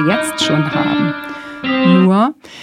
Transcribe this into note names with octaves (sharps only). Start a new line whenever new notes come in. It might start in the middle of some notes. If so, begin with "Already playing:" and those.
Already playing: B5 D6 F6 G#6 D7
D#4
D#4
D4
C4 D#6 B6 F7